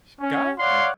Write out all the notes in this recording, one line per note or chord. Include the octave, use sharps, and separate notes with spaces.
C#4
C#5 D5 F5 F#5 C6